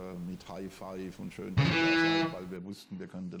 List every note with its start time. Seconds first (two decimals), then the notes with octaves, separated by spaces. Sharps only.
1.58 C#3
1.64 F3
1.71 E3